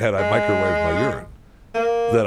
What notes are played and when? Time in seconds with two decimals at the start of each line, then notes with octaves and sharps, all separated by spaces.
0.18 G#3
1.75 A#3